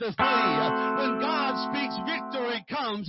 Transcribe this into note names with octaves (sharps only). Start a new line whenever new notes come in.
A3 C4 F#4 A4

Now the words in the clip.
to flee. When God speaks, victory comes